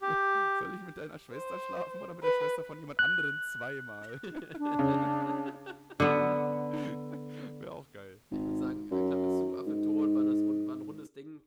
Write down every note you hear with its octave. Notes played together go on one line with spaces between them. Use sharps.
G4
C5
B4
F#6
D4
C#3
D3 B3
G#1
F#2
G#2